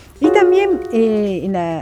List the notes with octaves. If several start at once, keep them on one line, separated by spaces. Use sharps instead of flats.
F4 F#4 G#4 C#5